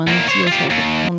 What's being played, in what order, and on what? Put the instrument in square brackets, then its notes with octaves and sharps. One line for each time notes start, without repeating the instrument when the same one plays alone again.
[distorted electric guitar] E2 A#3
C5 C#5
F4 G4
D#2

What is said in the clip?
un outil au changement. On